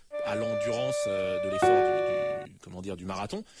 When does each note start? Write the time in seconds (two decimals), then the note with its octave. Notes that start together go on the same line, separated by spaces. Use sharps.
0.13 D5
1.53 D#5
1.62 F#4 D5